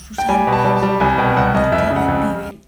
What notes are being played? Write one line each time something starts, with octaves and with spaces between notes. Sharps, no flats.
G5
G3 G#5
B2
A5
G3
A5
G3
C2 G#5
B2 G5
C2 F#5
C2 D#5
F2 E5
C#3
F#5
F2